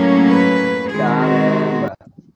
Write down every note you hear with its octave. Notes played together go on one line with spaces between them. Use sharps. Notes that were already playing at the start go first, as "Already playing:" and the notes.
Already playing: A2 F#3 A#3 C#4
B4
D#3 G#3 C4 G#4
F#4